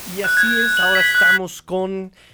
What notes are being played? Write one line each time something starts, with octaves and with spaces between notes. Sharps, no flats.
F#6
G#6
F#7
B6
F#6